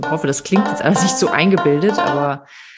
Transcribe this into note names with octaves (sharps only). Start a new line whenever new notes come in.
D4
C4
D4
C4
F4
F4
D4
F4
D4